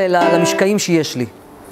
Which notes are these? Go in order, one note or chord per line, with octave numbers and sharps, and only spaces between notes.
G3 E4